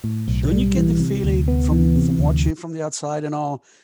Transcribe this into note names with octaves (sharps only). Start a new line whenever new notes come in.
A2
B1
G3
E3
C3
D2
B3
E3
C3
D2